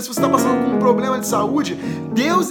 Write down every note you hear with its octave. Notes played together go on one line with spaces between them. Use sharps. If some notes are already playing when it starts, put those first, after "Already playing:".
F#2 C#3 F3 E4
A#3
B3
G#2 E3 G#3
F#2 C#3 E3
F#2 D#3 A#3
A3
G3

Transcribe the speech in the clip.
Se você está passando com um problema de saúde, Deus